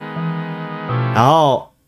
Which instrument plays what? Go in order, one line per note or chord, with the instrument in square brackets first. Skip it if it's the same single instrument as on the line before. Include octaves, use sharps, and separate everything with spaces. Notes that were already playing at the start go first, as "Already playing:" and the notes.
Already playing: [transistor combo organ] D#3 G#3 B3
[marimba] E3
[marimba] B2 [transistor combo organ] F3 A3 C#4 E4 G4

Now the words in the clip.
然后